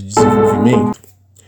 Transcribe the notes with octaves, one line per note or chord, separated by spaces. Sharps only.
C2 B2 G#3 A4
B2 G#3